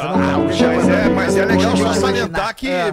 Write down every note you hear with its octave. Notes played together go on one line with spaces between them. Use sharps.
F#2
E4
B3
F#2
B3
G3
F#2
F#2
G3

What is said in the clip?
canta, não canta. o Chamas Mas da é, mas é Vingança é legal só salientar que, É.